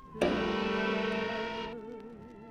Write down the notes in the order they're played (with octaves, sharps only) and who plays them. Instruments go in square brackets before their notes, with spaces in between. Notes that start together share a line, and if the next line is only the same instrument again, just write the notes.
[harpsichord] A#1 [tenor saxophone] G3 [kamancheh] A3 [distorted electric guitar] A#4 B4